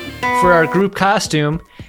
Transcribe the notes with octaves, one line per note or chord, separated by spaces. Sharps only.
B3